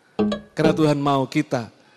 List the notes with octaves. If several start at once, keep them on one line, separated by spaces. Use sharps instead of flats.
G#2
C#5
B1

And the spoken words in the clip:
Karena Tuhan mau kita